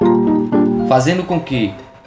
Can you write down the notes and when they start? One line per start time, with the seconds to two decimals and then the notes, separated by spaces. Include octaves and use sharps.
0.01 A#2 G3 F4
0.27 D#4
0.52 A#2 G3 D4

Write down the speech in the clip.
fazendo com que